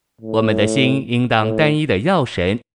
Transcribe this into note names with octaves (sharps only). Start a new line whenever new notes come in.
A2
A2